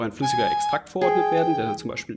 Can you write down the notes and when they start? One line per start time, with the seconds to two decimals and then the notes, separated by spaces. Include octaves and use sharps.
0.22 G#5
1.01 G#4 G5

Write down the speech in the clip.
ein flüssiger Extrakt verordnet werden, der dann zum Beispiel